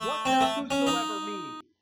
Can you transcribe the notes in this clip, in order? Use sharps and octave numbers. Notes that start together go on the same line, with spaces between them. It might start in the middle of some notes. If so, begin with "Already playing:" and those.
Already playing: A3
C4
A3
C#4
D#4